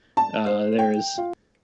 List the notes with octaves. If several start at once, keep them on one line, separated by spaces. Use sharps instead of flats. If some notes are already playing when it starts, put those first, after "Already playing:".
A5
C5
G5
F4